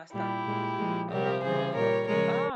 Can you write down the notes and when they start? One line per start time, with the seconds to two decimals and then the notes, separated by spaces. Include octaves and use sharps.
0.14 A#2 G3 E4 G4
0.46 A#2 G#3
0.79 A#2 F3 G#3
1.11 C3 G3 G4 A#4
1.43 C#3 E3 G3 G#4 C5
1.76 A#2 G3 A#4 C#5
2.08 C#3 F3 G#3 A#4 C#5